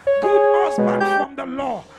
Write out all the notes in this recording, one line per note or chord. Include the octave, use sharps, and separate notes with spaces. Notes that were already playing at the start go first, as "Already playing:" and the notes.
C#5
G#4
B2 G#3
G4 G6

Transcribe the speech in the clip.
Good husband from the law.